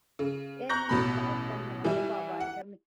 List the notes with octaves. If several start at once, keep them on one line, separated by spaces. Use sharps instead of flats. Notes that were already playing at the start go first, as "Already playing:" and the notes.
C#3
A#5 C#6 F#6 G6 A#6
A1 B2 B5
E3 G3 E4
F#5